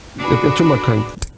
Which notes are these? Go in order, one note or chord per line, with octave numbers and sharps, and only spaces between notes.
D4 F#4 G#4 B4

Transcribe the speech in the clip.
jag, jag tror man kan